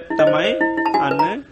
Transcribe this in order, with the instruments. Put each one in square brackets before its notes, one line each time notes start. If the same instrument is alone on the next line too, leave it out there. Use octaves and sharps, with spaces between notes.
[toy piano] E4
D#5
C5
C5
E4
E4
A5
F#4 G#5
B4
A#5